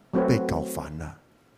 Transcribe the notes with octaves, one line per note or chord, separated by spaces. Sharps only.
F#3 A3 C4 F#4 B4 C#5